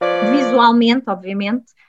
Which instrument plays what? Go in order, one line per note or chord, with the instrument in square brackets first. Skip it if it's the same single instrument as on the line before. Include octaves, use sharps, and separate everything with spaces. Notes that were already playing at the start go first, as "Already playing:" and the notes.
[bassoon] F3 [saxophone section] B4 C#5 D5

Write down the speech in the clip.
visualmente, obviamente,